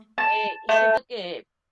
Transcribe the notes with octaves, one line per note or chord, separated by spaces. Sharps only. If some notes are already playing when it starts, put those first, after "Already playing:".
A5
A3